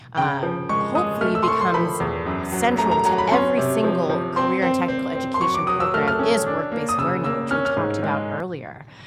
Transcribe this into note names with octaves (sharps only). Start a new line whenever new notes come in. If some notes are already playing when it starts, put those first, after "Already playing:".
C#3 G5
F3
G#3 C#6
G#3 D#6
A3 F6
E6
C6
A3 C#6
C6
F3 B5
E2
F#2
F#3
A3 A#5
A#5
F#3 A#5
B5
C#4 C6
C3
F3
F3
C4 C6
C4
C4
C4
C6
F#3 C#6
D6
F#3 D#6
E6
A3 F6
F6
C#4
D4
A#3
D#6
C#3 E6
A#3 E6
C#4 F6
F6
G#2
G#3